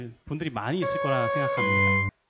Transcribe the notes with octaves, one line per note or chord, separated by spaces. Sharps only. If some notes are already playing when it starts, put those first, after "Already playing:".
C#5
G2 B4 C6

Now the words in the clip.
분들이 많이 있을 거라 생각합니다.